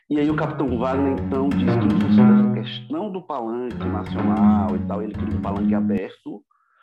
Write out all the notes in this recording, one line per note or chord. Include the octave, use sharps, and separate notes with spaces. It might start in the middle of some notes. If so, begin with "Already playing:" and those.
D#3
D#3
C#3
F2
F#2
F#2
F#2
F#2
A#2
G#2
F#2
G#2
B2
F2
F#2
F#2
G#2
G#2
F#2
F#2
G#2
F#2
F#2
F#2
G#2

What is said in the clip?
E aí o capitão Wagner, então, diz que em função dessa questão do palanque nacional e tal, ele queria um palanque aberto,